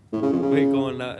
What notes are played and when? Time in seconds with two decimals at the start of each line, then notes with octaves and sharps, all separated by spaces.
0.13 A2
0.23 C#3
0.33 F2
0.43 C#3